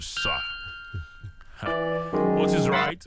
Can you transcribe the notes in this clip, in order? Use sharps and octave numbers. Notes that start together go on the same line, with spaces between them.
F6 G6
E3 D5
F#2 D#3 G#3
F5 F#5 B5 C6 E6 A6